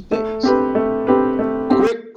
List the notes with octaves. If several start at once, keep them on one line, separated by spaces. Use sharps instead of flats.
A3
C4 G4 B4
A3
C4 G4 B4
A3
C4 G4